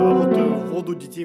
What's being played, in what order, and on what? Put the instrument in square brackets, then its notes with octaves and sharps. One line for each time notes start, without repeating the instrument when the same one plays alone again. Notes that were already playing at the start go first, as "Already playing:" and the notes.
Already playing: [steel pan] F#3 B3 F#4 C5
[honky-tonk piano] C4
A3